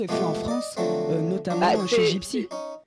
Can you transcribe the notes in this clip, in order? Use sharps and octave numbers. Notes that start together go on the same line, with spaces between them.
B2 F3 G#3 A3 B3 G4
D5 D#5
D3 F3 F#3 A3 C4
F3 F#3 D4
G#4 C#5
C#4 D#4